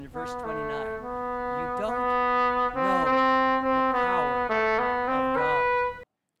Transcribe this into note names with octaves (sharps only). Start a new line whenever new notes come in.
B3
A3
B3
B3
C4
C4
C4
B3
A3
B3
C4
B4